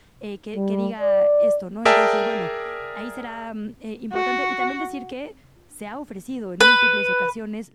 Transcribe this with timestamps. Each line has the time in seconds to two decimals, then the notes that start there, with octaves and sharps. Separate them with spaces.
0.55 G3
1.00 D5
1.85 G#4 A#4 D5 E5 G5 A5
4.13 F#4
6.61 B4